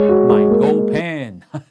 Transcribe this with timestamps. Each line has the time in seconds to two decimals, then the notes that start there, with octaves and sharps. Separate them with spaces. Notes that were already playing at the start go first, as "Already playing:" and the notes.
Already playing: G#3 C#5
0.09 F#4
0.29 G#3
0.50 A#3